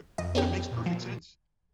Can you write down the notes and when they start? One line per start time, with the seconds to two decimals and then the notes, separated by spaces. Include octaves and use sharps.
0.18 F2 D#5
0.35 B3 C#4 G4
0.71 A#2
0.86 F3